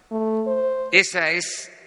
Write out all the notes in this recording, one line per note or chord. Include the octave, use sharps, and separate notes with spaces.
A3
C5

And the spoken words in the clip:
Esa es